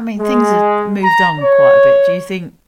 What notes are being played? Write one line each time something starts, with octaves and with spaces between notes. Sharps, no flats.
G#3
A#5
C#5